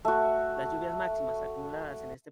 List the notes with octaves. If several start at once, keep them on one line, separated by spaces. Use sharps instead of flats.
A3 F#4